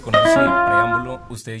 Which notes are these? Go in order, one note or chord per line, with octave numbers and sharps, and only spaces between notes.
D#5
E4
C#4
F4